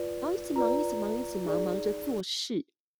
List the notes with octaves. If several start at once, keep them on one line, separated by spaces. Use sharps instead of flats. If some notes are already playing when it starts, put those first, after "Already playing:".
Already playing: F4 B4 D5
F4 B4 D5 A#5
D#4 G#4 D5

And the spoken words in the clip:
然后一直忙，一直忙，一直忙，忙着做事。